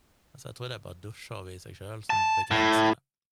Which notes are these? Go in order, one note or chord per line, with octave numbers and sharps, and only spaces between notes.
A5
A2